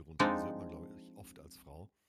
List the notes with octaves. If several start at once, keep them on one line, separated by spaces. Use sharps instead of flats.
F3 G#3 C4 D4 D#4